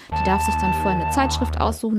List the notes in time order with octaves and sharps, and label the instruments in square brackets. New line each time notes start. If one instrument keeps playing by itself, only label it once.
[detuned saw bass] D#2 [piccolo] A5